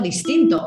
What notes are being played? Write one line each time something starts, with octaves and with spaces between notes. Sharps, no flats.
E4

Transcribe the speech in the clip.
distinto.